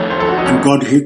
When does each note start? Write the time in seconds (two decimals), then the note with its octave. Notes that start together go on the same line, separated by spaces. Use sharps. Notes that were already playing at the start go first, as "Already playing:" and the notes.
Already playing: F2 D#3 A3 C#5
0.10 C5
0.20 A4
0.29 F#4
0.38 D#4
0.46 C#4